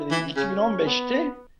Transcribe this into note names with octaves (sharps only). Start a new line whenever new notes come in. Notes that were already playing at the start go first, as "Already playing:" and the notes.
Already playing: E4
E3
C#3 C#4
B3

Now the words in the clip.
ya da 2015'te